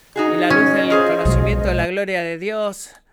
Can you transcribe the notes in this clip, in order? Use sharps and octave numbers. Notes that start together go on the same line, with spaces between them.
D#4 F#4 G#4 D#5
C#4
F4 G#4 C5
B1 B2 G#3